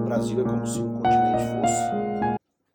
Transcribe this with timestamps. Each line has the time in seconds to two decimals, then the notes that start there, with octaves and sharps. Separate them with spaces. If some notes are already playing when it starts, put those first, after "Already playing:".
Already playing: A#2 G#3
0.16 A#2
0.45 A#2
0.75 A#2
1.05 A#2 F#5
1.34 A#2 D#5
1.63 A#2 F5
1.92 G#3
2.21 A#2 G#5